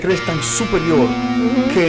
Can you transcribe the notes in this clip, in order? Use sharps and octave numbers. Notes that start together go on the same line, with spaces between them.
A#2 A#3
B3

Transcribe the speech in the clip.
crees tan superior que